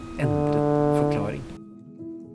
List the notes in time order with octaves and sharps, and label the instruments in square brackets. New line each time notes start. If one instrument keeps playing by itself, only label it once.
[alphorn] D3